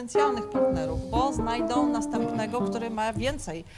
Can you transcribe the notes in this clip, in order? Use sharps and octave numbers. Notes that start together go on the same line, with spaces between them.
G#4
C4
D#4
A4
E4
D4
A#3
G3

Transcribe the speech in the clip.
potencjalnych partnerów, bo znajdą następnego, który ma więcej.